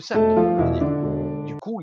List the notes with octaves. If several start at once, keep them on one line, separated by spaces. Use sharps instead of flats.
E1 A3 A4
F3 F4
E2 B2 E3 E4
D3 D4
E1